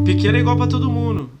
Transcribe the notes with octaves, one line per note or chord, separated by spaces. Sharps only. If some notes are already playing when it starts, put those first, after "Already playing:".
Already playing: G2 D4
D3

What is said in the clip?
Pequeno é igual pra todo mundo.